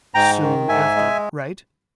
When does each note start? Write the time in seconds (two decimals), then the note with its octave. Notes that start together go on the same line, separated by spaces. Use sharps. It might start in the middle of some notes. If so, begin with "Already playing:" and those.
0.14 G#2 G5 A#5
0.42 D#3
0.69 G#2 E5 G#5
0.96 G#3